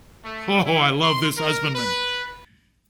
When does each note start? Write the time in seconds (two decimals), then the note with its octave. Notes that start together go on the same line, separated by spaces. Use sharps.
0.25 A3
0.64 E4
1.02 C6
1.36 A#4
1.75 B4